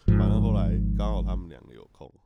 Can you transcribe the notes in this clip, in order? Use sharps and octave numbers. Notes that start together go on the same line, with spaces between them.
G#1 G#2 F3